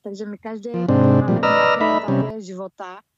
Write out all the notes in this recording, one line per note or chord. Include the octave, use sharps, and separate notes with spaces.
F3
G#2 C3 C4 D4
A#2 F3 G3
B4 D5 D#5 A#5 E6 F6
A3 D#4 E5 B5
C3 G3 C#4